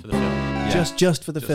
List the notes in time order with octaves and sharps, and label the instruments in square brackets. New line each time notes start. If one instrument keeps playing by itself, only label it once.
[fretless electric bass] C#2 [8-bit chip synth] C#3 G#3 G4 [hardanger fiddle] C#4 E4
[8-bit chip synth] F#5 G5